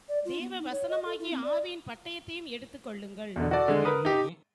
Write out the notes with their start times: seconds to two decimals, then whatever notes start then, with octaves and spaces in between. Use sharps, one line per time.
0.09 D5
0.25 F4
0.41 B3
0.59 D#4
0.72 C#5
0.89 D#5
1.05 A4
1.20 E4
1.31 C4
1.44 D5
3.36 E2 B2 D3
3.51 F#4 A4 D5
3.68 D3 G#3
3.85 A#4 B4 D#6
4.05 D#4 G4